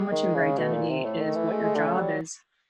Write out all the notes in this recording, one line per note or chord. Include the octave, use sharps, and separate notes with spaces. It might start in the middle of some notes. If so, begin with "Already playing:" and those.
Already playing: G#3
D#3
C#3
B2 A3
A#2
C3
A2 A3
D#3
E3
G#3
G#3
D3
C#3
F#3 G3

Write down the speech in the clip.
much of your identity is what your job is.